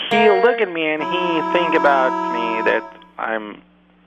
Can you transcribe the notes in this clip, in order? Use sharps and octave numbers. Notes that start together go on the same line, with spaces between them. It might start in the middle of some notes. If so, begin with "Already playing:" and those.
A#3
F#3 E4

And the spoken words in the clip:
he look at me and he think about me that I'm